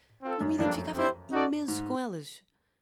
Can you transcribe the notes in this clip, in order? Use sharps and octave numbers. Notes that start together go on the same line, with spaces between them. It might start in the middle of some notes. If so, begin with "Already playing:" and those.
C4 F4 A4
F#2
F2 G3 A#3 D4
F#2
C4 E4 G4 C5
D#4 F#4 A4 D5
G#2